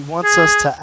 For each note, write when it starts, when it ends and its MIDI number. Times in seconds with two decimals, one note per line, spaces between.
0.24 0.62 68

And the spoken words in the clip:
wants us to